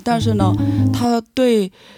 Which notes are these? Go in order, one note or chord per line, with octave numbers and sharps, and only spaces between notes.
G#2
G#2 D4
G#2 C#4
G#2 C4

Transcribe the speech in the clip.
但是呢，它对